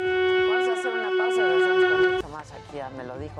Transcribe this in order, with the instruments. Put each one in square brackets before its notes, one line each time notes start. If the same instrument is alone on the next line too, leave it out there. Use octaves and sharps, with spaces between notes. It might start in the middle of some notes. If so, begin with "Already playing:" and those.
Already playing: [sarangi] F#4
F#4